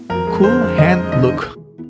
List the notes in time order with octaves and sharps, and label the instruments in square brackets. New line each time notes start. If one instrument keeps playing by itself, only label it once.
[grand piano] F2 A#4
G#3
D3 C5
F2
F2 D#5
G#3
D3 D#5